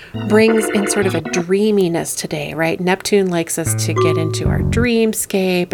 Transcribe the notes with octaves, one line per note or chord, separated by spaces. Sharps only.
A2 A3 B3 A#5
D#4 F4 F#4 A4 B4 F5
A2 B3 F#4 G#5 D6 E6
A#3 B3 F#4 E5
A2
F#4 D6
F#1 D2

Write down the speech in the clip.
brings in sort of a dreaminess today, right? Neptune likes us to get into our dreamscape.